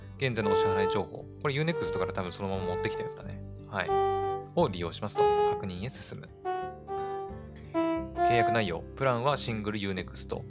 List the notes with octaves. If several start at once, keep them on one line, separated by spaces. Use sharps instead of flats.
A4
A#4
A4
G4
G#4
F#4
G4
E4
F4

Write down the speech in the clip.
現在のお支払い情報。これ Unext から多分そのまま持ってきたやつだね。はい。を利用しますと。確認へ進む。契約内容。プランはシングル Unext。